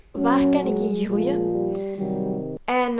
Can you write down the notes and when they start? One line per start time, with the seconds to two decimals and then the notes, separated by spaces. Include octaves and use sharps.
0.16 A#2 F#3 C#4
0.61 G#3
1.06 A#2 F3 G#3
1.51 G3
1.96 C3 D#3 F#3 G3